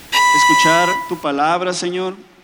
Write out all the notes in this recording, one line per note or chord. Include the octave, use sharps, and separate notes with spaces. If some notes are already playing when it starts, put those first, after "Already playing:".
B5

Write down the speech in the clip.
escuchar tu palabra, Señor.